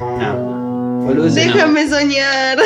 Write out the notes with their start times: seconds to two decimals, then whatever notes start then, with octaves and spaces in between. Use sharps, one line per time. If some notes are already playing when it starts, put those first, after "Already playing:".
Already playing: B2
0.24 C#3
0.33 B2
1.22 A#2
1.45 B2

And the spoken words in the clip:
no, no. Boludeces no. Déjame soñar.